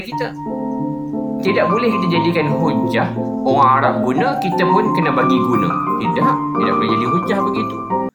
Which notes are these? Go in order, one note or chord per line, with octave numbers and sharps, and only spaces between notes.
D3 A#5
A3 C4
D3
A3 C4
A2 C6
C6
D6
A3 C4
C6
C6
A2 A#5
A3 C4
A#2
A3 C4
A#2
A3 C4 D#5
D3 F#5
G5
F#3 C4 A5
C6
A#5
D3 C6
D6
F#3 C4 D6
C6
D3 D6
D#6
G3 A#3 C6
A#5
D3 C6
G3 A#3 D6
D#6
D6
A2 D6
D6
G3 C4 D6
C6
A2 D6
G3 C4 A#5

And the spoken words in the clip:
kita tidak boleh kita jadikan hujah orang Arab guna, kita pun kena bagi guna. Tidak, tidak boleh jadi hujah begitu.